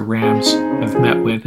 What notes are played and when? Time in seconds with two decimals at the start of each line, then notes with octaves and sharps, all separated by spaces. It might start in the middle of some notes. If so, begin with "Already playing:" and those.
0.22 C4 G#4
0.46 D#4
0.71 C#3
0.95 F3 G#4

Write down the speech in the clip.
Rams have met with,